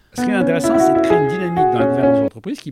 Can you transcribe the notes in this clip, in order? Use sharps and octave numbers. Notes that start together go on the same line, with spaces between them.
B3
C#4
E4
E4
F#4
E4
G#4
F#4
C#4
C#4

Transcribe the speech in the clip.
Ce qui est intéressant, c'est de créer une dynamique dans la gouvernance de l'entreprise qui